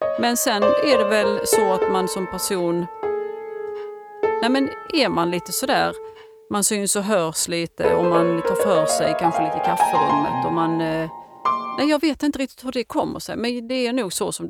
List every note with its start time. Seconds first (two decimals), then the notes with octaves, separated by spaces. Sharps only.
0.02 C#5 D#5
0.62 C5 D5
0.91 C5 D5
1.22 A#4 C5
1.53 A4
1.82 A4
3.03 G#4
4.23 A4
7.84 A4 B4
8.03 C5
8.14 B4 C#5
8.44 A#4 C5
8.59 B4 C#5
8.75 C#5 D#5
8.89 D#5 F5
8.98 E5
9.04 D#5 F5
9.24 G#5
9.34 F5 G5
9.64 G5 A5
9.80 G#5 A#5
9.95 A#5 C6
10.09 A#5 C6
11.45 C6 D6